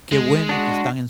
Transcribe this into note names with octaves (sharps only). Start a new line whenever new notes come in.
G#3
D4 F#4